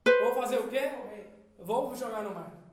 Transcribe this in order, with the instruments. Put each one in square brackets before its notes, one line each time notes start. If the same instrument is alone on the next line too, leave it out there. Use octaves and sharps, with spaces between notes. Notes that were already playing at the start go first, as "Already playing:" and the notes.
[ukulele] B4 C5